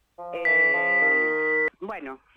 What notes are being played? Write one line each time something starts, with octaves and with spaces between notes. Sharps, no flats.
F3
E3 B6
F3
D#3